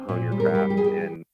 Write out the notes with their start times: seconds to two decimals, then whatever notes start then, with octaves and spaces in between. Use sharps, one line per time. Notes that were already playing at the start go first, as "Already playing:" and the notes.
Already playing: C4
0.09 A#2
0.32 G3
0.40 A#4
0.55 G3
0.70 G4
0.77 G3 G#4
0.84 G4